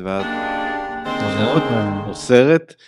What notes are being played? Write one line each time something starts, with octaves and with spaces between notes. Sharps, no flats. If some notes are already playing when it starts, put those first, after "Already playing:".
F#2 G#3 A#3 D4 G4
D3 D#3 G#3 A#3 C4 G#4 C6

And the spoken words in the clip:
ואז פחות, או סרט,